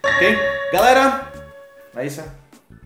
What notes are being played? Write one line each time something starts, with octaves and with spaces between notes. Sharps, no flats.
C#5 A6 A#6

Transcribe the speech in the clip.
Ok? Galera, é isso.